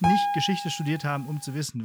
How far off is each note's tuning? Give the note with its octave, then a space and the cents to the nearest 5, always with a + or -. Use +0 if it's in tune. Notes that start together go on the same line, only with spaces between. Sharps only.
G#5 -40